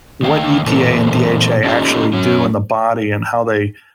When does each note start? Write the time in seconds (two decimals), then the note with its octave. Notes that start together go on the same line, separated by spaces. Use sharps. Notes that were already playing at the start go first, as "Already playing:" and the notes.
0.22 D#3 A3 F5 G5
0.66 A#2 E3 A#3 C4 A4
1.64 C#4 D#4 F4 G4 A4
2.13 F#3 C#4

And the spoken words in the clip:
what EPA and DHA actually do in the body and how they